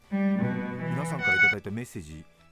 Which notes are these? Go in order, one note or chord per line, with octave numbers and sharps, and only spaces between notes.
G3
B2
E3
F#5